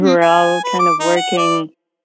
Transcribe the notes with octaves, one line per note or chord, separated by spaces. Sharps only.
G#5
B4
D6
D#4
F#5
D5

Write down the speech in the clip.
who are all kind of working